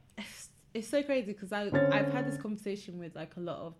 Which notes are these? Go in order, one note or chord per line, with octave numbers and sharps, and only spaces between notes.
D3 C4 C#4 C#5 A6